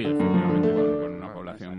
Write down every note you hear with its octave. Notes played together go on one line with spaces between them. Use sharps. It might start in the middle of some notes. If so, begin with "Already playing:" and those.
D3
F#2
F3
D3
A3
D4